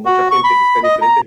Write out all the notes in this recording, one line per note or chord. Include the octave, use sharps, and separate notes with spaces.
F#4
C#6
B5
D#5
A#5